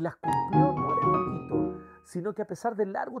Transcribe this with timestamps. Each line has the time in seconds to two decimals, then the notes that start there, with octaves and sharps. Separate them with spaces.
0.24 G#5
0.28 F1 A#5
0.52 D#2 D#3 F#3 G#5
0.77 F1 C#6
0.89 C#6
1.02 D#2 D#3 F#3 C#6
1.14 D#6
1.26 F1
1.51 D#2 D#3 F#3